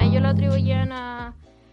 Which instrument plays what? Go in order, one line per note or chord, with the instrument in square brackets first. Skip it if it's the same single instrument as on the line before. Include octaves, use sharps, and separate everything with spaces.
[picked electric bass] G2 E3 G#3